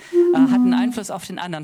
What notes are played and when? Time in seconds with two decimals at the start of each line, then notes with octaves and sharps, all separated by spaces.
0.12 F4
0.24 F4
0.35 C4
0.46 B3